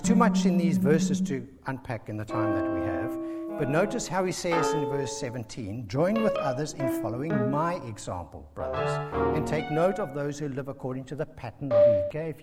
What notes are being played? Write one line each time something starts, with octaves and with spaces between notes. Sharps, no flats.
F#3 G3
C3 C4 E4 D#5 C#6
E3 G#3
C#3 A4
C#5
D#5
E4
G#3
C3
D3 E5 G#5 A5 F6
D#2 A#2 C#3 F#3 A#3
F#5
D5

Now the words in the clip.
too much in these verses to unpack in the time that we have. But notice how he says in verse 17 Join with others in following my example, brothers, and take note of those who live according to the pattern we gave